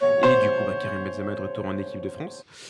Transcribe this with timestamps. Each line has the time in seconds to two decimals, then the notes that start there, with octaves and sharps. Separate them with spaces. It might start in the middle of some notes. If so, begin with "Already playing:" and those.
Already playing: C#5
0.23 C5